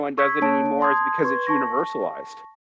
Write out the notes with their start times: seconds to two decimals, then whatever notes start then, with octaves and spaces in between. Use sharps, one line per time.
0.18 C#6 E6 G#6 B6
0.42 A#3 C#5 A5 D7
0.81 A5 C6 D#6 G#6
1.24 B4 C6 C#6 G#6
1.47 A5 C#6 A#6